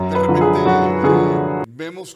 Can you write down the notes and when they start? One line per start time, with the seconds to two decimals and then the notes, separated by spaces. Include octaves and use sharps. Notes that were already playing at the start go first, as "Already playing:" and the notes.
Already playing: F#2
0.15 B4
0.28 D3 F3
0.41 G#4
0.65 F#2 F#4
1.03 D3 F3 G#4